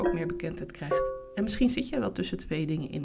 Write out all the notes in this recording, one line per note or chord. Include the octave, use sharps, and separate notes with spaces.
F4 D5
G4 C5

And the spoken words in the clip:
ook meer bekendheid krijgt En misschien zit jij wel tussen twee dingen in.